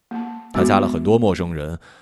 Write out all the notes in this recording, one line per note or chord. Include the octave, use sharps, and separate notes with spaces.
A#3 A5
G#3 B3 D4 F#4